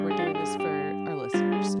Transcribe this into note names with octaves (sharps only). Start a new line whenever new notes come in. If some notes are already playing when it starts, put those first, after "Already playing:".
Already playing: G2 G3
G#4
F4
G4
G#4
G4
G2 G3 F4
G#4